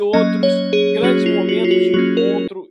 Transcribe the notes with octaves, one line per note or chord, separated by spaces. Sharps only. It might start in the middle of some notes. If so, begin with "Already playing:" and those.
F#3 A#3 C#4 D#5
C#5
G#4
F#3 A#3 C#4 F#4
F4
F#4
F4
F#4
F#3 A#3 C#4 F#4
A#4